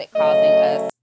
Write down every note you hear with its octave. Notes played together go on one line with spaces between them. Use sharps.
C#3 F#3 A3 D#5